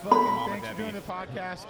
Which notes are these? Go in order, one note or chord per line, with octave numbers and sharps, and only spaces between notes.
B5